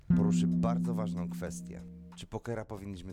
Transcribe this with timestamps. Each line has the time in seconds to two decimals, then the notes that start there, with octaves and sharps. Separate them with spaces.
0.10 F3 B3